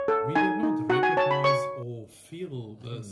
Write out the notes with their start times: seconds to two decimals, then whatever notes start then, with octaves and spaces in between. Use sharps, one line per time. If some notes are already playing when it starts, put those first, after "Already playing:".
Already playing: C#5
0.08 A4
0.35 D#4 G#5
0.63 D#4
0.90 F#4 F#5
1.03 G#5
1.17 C#5 A5
1.31 B5
1.44 C#5 C#6